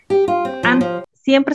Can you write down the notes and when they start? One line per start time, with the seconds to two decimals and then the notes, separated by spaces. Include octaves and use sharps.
0.10 G4
0.28 F4
0.45 C4
0.63 F3
0.81 F3